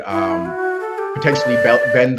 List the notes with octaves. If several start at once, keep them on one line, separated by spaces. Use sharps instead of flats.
E4
F#4
A4
G4
A4
D5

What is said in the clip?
um, potentially bend